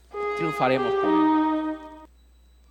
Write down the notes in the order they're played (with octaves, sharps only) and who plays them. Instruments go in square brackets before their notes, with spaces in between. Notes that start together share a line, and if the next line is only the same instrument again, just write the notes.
[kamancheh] G#4
G4
D#4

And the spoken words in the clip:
triunfaremos con Él.